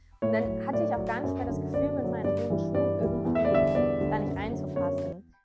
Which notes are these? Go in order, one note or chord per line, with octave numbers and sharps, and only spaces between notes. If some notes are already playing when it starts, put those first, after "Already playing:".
A2 C#5
F#3
A2 D5
F#3
F#2
D3 F#3
F#2 D5
D3
F#3
G2 D5
E3 G3
G2 D5
E3 G3
E2
E5
D5
D3 G3 E5
E2 D5
D3 G3
F#2
D3 F#3
F#2 C#5